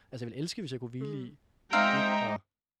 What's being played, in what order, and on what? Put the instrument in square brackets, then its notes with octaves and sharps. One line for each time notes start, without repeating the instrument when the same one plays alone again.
[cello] G#3 D#4 [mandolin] C4 F5 [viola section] E5 G5 A#5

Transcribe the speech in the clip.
Altså, jeg vil elske, hvis jeg kunne hvile Mm. i ikke at